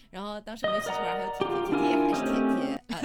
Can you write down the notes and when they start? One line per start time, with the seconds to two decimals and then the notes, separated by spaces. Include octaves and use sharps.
0.64 D#5 D#6
0.86 A#4 D5 F#5 A#5
1.41 F4 G4
1.72 D4 E4 F4 A#4 G#5
2.13 A3 C4 C#4 G4 D#5